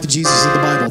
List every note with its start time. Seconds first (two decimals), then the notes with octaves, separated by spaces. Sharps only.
0.24 F4 G4 G#4 C5 D5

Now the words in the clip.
the Jesus of the Bible.